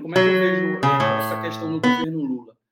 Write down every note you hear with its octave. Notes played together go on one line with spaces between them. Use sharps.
F#3
C#3
A2
B3